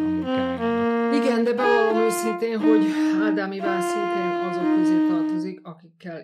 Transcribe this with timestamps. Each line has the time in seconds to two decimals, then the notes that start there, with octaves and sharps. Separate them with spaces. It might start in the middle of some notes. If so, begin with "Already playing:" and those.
Already playing: D#4
0.24 C4
0.59 A#3
1.59 G#4
1.92 F4
2.60 D#4
2.93 D#4
3.61 F4
4.61 D#4